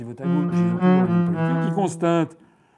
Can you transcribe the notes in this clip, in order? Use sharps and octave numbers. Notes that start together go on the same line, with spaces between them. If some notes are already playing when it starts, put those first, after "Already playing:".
F3
F3
F#3
F3
E3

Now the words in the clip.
ils votent à gauche, ils ont toujours la même politique. Ils constatent